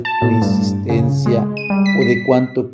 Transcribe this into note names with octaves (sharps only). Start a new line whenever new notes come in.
A5
A2
G2
C#3
G#3
D#7
G3
B6
B6